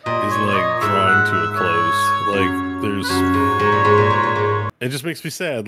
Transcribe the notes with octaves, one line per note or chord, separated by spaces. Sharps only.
A#2 D#5
C#5
C#5
D#5
G#2 E5
F#5
E5
C#5
F#2
B4
F#2 C#5
G#2
G#2
A#2
G#2
A#2
G#2
A#2
G#2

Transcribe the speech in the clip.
is like drawing to a close. Like there's it just makes me sad.